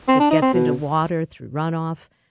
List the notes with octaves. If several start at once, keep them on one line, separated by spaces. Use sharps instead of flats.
C4
D4
D#4
C4
B2